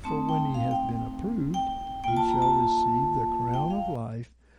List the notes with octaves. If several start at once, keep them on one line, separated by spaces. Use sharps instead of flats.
A3 C4 D#4 A5
G5
F5
G5
G5
A#3 F4 G5
A5
A#5
A5
G5
F5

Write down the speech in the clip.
for when he hath been approved, he shall receive the crown of life